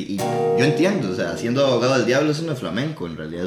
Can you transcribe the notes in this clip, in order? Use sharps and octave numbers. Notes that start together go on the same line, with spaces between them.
B2 D#3 G#3 A#3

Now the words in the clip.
Y yo entiendo, o sea, siendo abogado del diablo, eso no es flamenco, en realidad